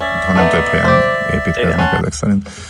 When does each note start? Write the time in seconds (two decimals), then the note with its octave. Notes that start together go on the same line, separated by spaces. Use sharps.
0.01 C#4 D5 E5
0.35 A3 B3 D#4
0.84 G4 C5
1.79 C#4 F#5 A5 C6